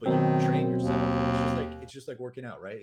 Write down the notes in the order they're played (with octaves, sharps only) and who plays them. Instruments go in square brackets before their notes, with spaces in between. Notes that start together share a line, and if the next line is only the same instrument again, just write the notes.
[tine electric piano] B2 F#3 C4 [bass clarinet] D#3
[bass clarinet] D#2